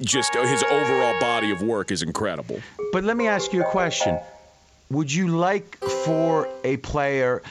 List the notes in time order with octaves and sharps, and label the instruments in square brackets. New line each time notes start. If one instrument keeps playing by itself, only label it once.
[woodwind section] A#4 [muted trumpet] C#5 [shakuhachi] G#5
[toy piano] G#4
C5 C6
G4 B4 G#5
C5 C#5 D#5 G5
G4 B4
C5 D#5 F5 G5 G#5 A#5
[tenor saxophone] C4 [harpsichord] G4 B4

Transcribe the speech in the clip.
just his overall body of work is incredible. But let me ask you a question. Would you like for a player